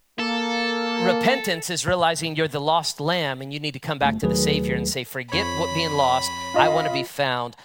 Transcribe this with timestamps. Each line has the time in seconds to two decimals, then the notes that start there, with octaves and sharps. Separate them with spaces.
0.19 A#3 A4
4.02 G1 A3
4.22 D#2 D#3 F#3 A3 G#4 B4
5.32 F2 C#5 B5
6.54 F4 D#5 F5